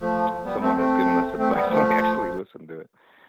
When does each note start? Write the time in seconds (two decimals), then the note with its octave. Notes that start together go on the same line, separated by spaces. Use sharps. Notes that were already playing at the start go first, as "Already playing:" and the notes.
Already playing: F3 A3
0.45 G3 B3
0.60 A3 C4
0.76 A3 C4
1.38 A3 C4
1.54 G3 B3
1.70 F3 A3